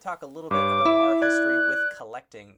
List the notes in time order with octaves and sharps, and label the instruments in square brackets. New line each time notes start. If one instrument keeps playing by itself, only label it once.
[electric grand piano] G2 C#5 [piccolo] D6
[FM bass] E4 [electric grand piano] E5
[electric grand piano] D5 G#6 [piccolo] F#6